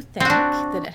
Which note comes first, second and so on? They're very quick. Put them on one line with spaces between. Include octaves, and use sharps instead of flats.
C4 F#4 D4